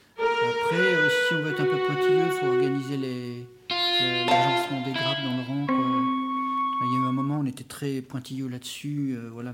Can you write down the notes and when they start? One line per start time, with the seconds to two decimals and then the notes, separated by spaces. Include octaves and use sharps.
0.20 A#4
0.73 B4
1.51 F#4
3.71 F4
4.28 F5 A5
4.96 E4
5.69 C4 C#6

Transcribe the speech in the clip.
Après, si on veut être un peu pointilleux, il faut organiser l'agencement des grappes dans le rang, quoi. Il y a eu un moment, on était très pointilleux là-dessus, voilà.